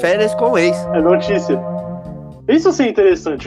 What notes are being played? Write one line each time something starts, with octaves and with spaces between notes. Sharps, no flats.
F3 D#5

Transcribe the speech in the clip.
férias com o ex. é notícia. Isso sim é interessante.